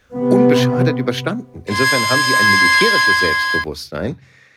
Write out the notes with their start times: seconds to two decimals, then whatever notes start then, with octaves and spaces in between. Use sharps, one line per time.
0.13 C3 B3
1.71 C6 G#6